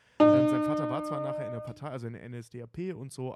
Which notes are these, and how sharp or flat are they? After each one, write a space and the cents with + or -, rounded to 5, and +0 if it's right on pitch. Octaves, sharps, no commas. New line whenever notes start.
D#4 -45